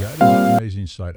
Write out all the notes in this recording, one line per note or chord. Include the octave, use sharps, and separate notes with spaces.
A#2 G3 C4 F5